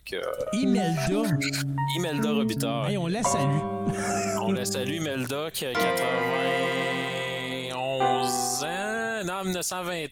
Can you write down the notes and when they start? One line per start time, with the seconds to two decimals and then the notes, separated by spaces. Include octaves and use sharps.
0.18 F#6
0.47 D#5
0.63 G3
0.77 F#5
0.97 E5
1.12 D4
1.32 C#3
1.78 A#5
2.19 A3
2.56 C#3
3.25 G#2 G3 G#3 C#5 F5 B5
5.74 F3 C4 F4 A#4 B5
8.00 B3 F4 G4 F#5 G5